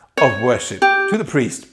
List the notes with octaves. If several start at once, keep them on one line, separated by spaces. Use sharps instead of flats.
C#5
G4